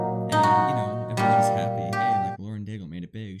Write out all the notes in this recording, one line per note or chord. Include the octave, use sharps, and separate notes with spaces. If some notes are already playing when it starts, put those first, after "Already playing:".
Already playing: A#2 F#3 D#4
D#4
F#4
A#2 G3
G4